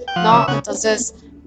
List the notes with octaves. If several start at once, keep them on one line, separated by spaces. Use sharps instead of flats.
G5
F3 F#5
C#3 E5
C#3 F#5